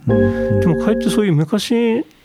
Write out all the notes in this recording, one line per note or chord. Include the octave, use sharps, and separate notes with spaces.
G#1 A#3 G4 C5 G#5 G#6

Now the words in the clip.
うん。うん、でもかえってそういう昔